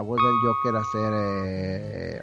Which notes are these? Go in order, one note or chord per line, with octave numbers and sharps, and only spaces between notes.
C#6 D#6